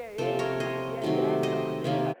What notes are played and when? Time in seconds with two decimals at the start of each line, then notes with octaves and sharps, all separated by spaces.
0.18 C3 F3 A#3 A4 C5
0.39 A#4 C#5
0.60 C5 D#5
1.02 C3 D#3 F#3 A3
1.43 C5 D#5
1.84 C3 D#3 A#3